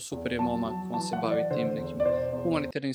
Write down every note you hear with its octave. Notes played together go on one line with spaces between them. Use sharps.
E2
F#3 A5
F#3
E3 A5
F#5
E3
D5
D3 C5
E2
D5
B2 C5
E2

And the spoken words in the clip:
super je momak, on se bavi tim nekim humanitarnim